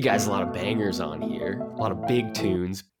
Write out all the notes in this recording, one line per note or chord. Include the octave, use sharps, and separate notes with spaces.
B2 A3 F5
B2 A3
B2 A3 E5
D5
E5
A2 E3 A3 F5
F5
G5
A2 E3 A3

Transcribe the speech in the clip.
guys a lot of bangers on here, a lot of big tunes.